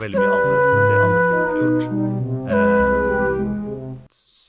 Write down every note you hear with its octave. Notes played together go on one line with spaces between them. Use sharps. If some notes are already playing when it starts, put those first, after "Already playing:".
G3 B4 C#5
C#3
G#2
F3
D#4
B2
G3
C3
G#3 B4 C#5
C2
G4
G#3
C3